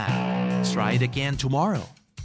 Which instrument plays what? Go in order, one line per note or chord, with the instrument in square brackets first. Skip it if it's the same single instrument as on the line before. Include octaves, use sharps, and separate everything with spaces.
[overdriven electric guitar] B1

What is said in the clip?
5 try it again tomorrow